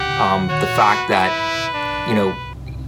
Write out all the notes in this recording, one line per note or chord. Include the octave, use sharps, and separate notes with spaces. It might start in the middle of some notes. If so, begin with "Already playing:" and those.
Already playing: G4 F#5
F#4 C#5
B4
E4
D4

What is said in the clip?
um, the fact that you know